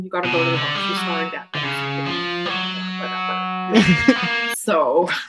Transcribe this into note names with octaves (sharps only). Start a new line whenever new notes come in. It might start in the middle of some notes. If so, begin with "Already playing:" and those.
B2
C3
D3
G3
F#3
D3
C#3
F3
G3
F#3
A3
A#3
B3
A#3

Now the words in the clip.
you got to go to the grocery store and get like something to for dinner or whatever. So